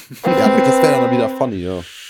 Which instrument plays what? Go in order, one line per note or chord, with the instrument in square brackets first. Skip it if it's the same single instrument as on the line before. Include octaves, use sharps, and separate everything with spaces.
[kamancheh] C4 B4